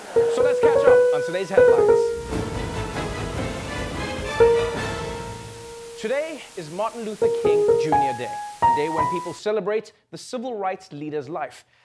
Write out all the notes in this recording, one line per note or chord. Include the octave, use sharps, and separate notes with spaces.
A#4
B4
A#4
C#5
B4
B4
A#4
G#4
A#4
A#4
A#4
G#4
A#4
G#5
A#5
B5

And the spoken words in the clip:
so let's catch up on today's headlines. Today is Martin Luther King Jr. Day, a day when people celebrate the civil rights leader's life.